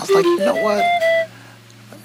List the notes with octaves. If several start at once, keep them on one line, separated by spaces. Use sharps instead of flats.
G4
F4
D5
E5
F5
E5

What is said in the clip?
was like, you know what? Let